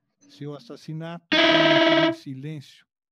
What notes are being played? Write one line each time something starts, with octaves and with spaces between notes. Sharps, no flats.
D#4 E4